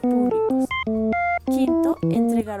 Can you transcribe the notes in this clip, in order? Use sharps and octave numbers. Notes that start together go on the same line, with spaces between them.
B3
A4
C4
C6
A3
F5
C4
E4
E3
A#3